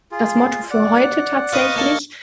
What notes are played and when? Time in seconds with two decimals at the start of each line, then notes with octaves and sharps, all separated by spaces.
0.12 F4 G#4
0.71 D5 F#5
1.53 F4 B4 D#5 C#6 D#6
1.76 A#3 A4